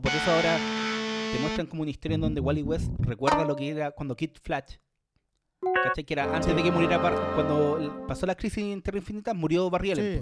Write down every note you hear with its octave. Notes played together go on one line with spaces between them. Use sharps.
A3 F#5
G#2 D#3
A#1 C3 A3 A#3
E2 D#3
D#1 A#3 C#4
E1 A#1 D#2 B2
A2 C3 E3 G3
D4 D#4
F#4 F#5
F#4 C5 C#5
F2 D3 G3 A3 C4 D#5